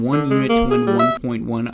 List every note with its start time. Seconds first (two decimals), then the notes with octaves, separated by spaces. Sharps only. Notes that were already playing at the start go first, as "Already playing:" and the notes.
0.12 D3
0.30 G#3
0.49 A#3
0.71 G#4
0.87 G3
0.99 E5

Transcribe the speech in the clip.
one unit to win 1.10.